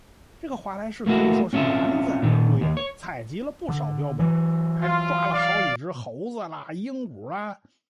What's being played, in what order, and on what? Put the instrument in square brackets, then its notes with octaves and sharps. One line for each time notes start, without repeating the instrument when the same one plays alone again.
[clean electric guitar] A3 A#3 E4 F#4
C4 C#4 F4 E5
A#2 D#3
D#2
C#5
[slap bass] D3
E3 F#3
[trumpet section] F4
D5 F5